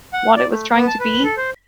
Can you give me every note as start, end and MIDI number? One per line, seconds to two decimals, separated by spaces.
0.13 0.31 78
0.36 0.47 74
0.51 0.67 57
0.75 0.87 59
0.87 0.97 81
1.00 1.22 71
1.24 1.35 69
1.37 1.50 72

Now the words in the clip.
what it was trying to be.